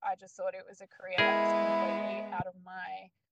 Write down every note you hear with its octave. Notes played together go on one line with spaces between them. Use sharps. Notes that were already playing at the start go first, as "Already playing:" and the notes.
G#3 B3 E4 G#4 A#4 E5